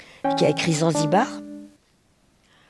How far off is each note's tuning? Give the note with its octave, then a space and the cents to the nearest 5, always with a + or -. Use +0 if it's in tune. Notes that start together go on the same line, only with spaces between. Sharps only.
E3 +0 C#4 +0 G5 +0
G#3 -5 D4 +0